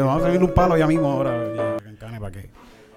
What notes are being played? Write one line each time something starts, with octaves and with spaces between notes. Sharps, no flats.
E3 C#5
C5
E3 C#5
C#5
E3
D5
A2 D5